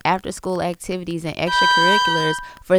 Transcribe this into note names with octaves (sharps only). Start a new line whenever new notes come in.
B5 G6